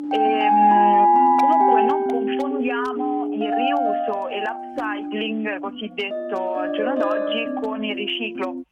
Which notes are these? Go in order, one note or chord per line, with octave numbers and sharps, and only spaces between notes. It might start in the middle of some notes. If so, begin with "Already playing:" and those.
Already playing: D4
G5
B3
G#5
G#5
F4 B5
G#5
C4 B5
B5
G#5
G4 G5
C4
G#4
D4
D#4 F5
G5
F5
B3 D#5
F4 G5
D4
D#4
B3
F4 D#5
D#5
D4 D5
C5
D#5
D#4 D5
C4
F4
C4